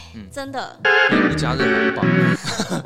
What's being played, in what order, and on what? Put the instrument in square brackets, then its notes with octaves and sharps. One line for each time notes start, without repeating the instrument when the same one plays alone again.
[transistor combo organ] G#4 A4 C5 F#5 G#5 F6
G3 A3 B3 D4 D#4
D#2
A3 C#4 F#4 G4
B2 E3 F#3 C#4